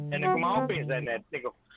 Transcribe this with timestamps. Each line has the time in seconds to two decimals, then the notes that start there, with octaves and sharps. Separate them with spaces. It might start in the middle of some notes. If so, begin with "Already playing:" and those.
Already playing: D3
0.13 F#3
0.24 F#4
0.34 B3
0.55 D3 C4
0.75 D3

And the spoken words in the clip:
Ennen kuin mä opin sen, että niin kuin,